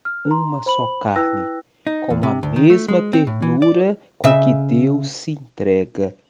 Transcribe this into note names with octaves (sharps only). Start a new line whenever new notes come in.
F6
A#5 C6
C5 B5 F#7
E4 B4 G5 E6 F#6 A#6
D#4
E2
C3
D2
D#3
A3
G#3
C4
A2
E3
D5
C#3 E5